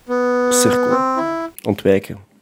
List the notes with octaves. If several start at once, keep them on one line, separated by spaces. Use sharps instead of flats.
B3
C4
E4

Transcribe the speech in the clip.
cirkel, ja. ontwijken.